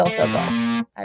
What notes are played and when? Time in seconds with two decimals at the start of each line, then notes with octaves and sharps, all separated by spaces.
0.06 A3
0.21 A2
0.36 F2 C3
0.49 A#2